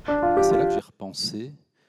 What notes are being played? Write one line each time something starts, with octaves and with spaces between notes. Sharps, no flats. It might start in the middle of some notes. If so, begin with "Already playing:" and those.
D4
F4
G4
F4